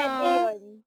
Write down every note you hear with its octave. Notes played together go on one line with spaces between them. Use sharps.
F4